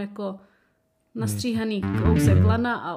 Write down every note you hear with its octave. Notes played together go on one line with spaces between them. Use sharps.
G2
A2
E2
D3
F#2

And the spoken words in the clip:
jako nastříhaný hmm. kousek hmm. lana a